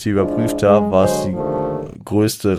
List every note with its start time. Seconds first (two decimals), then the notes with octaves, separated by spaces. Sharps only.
0.18 F3 G#3 D4 E4 F4
0.66 G#3
1.00 D3 F#3 G#3 C5
1.34 D#2 D3 F3 A3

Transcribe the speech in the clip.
die überprüft habe, war es die größte